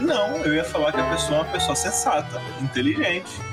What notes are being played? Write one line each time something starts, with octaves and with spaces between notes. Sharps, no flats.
B4
D#5
C4 G#4 A4 E5
F5
A#4 F#5